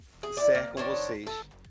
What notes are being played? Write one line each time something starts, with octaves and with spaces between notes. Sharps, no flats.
G#4
E4 D5
A#3
D#3 D4 C5 C#5
A4